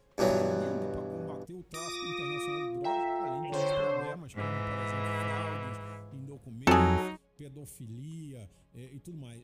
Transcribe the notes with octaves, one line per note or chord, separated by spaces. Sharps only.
G2 B2 E3 F#3
F4 D6 D#6 A#6
A4 E5 G5 A#5
D3 C5 C#5
G#2 E3
F2 F#3 D#4 G#4 A4